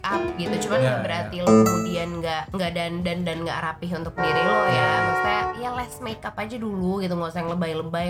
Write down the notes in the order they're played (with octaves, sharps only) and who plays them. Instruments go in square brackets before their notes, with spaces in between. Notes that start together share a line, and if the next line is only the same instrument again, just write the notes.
[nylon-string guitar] A#3 E4 F4
E2
D3 D#3 G#3 A#3 B3
A#3 C5
C3
[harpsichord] A2
E5
[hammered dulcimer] D3 C5 [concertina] F#4 [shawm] A#4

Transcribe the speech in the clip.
up gitu. Cuman Iya, nggak berarti lo kemudian nggak nggak dandan dan nggak rapih untuk diri lo ya. Iya. maksudnya ya less make up aja dulu gitu nggak usah yang lebay-lebay.